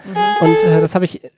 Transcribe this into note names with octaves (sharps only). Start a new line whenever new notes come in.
G#4
A4